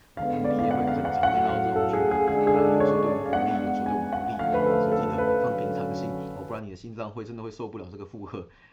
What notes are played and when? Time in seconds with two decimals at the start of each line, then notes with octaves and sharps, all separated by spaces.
0.17 D3 G#3 B3 F5
0.44 D5
0.59 F5
0.71 F#5
0.87 F5
1.05 F#5
1.23 A2 F#3 A3 F#5
1.49 F5
1.76 A4
1.93 G#4
2.11 G#4
2.28 D3 G#3 D4 G#4
2.47 G#4
2.55 A4
2.80 C#5
3.07 D5
3.26 F5
3.33 G#3 B3 D4 F#5
3.86 G#5
4.13 F#5
4.39 D3 F3 A3 F5
4.54 B4
4.66 A4
4.92 A4
5.18 B4
5.44 D3 F#3 C#4